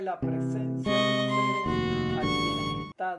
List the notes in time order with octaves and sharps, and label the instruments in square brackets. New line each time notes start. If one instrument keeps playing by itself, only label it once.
[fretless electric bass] C3 E3
[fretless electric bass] C3 G#3 [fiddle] D#5 C#6
[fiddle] C6
[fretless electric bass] F1 D#2 [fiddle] F#4
[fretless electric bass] A1 G2 D3 [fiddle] C#6